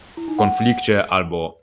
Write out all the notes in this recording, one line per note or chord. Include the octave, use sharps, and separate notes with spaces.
E4
D#4
F#5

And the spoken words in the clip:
w konflikcie albo